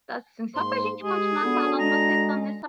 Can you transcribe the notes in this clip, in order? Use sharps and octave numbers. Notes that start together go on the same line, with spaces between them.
G#2 A#3 C5 C6
G#3 G4 G#4
B3 D4 F#4 A4
G#3 A#5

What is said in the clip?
assim, só a gente continuar falando, macetando nessa